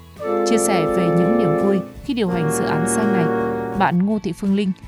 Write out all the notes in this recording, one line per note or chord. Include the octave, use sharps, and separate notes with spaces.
G#3 C4 F4 A4 D5
A#2 G3 A#3 C#4 F#4